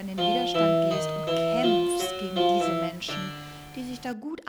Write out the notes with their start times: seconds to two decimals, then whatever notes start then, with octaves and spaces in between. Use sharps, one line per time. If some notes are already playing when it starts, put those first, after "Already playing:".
0.18 F3 F4
0.54 E3 E4
0.91 D#3 D#4
1.27 E3 E4
1.63 F3 F4
2.00 F#3 F#4
2.36 F3 F4
2.60 E3 E4
3.08 D3 D4